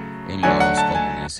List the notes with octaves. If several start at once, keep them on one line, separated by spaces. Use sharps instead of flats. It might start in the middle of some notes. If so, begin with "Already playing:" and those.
Already playing: C#3 F#3 A3
D3 F#3 A3 D4 G#5
F#5
A5
G#5